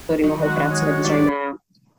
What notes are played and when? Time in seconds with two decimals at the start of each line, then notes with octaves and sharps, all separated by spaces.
0.24 D#3 F#3 D#5
0.43 G#3 D#4 F#4
0.70 G#3 F#4 C#5
1.04 D#3 G3 E4 D5